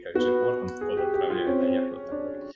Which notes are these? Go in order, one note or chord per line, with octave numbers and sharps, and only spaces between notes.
B3 F#4
G#4
G4
G4
F4
C4 C#4
D4